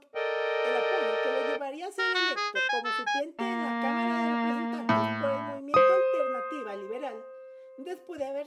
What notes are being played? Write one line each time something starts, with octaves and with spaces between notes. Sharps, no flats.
A4 A#4 D5 D#5 G5
A#4
F#4
G#4
C5
G#5
A4
G#5
A#3
A2
C5 D#6